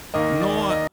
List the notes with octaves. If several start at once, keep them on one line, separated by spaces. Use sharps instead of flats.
D#2 D#3 A#3 D#5
D5
D#5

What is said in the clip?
Но